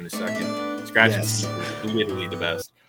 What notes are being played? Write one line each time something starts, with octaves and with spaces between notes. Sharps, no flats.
A3 D5
E5
D4
D5
B3
D4
A2
A2
D2 D5
D2
E3
G2
B3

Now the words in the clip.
in a second. Scratch and sniff is literally the best.